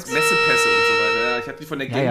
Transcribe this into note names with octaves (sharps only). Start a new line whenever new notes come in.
A#4 E6